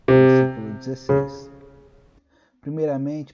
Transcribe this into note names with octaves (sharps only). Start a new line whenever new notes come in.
C3
C#3